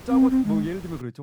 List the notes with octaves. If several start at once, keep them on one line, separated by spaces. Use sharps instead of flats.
C4
C4
G#3